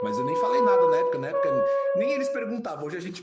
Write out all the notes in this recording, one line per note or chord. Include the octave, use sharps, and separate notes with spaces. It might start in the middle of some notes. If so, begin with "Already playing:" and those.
Already playing: B4
C#5
C#5